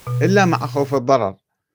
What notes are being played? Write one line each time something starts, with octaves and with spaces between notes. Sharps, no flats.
B2